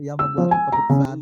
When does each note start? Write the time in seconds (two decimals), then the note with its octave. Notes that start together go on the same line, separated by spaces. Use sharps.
0.19 E6
0.38 F3
0.51 G#5
0.72 A#5
0.89 C#3